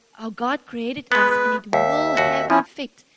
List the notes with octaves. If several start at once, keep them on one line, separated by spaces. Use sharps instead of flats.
G#3 B3 B4
B4
D#2 E5
D#2 F#4
F3 C#4 E4